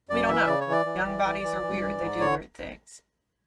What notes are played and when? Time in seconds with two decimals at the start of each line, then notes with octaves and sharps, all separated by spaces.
0.09 F#2 D5
0.28 E3 E5
0.47 C#3 D5
0.60 C#5
0.67 E3
0.72 D5
0.86 E3
1.04 E3
1.24 E3
1.43 E3
1.62 E3
1.81 E3
2.00 G#2
2.20 D3 C#5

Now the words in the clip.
We don't know. Young bodies are weird. Mhm. they do weird things.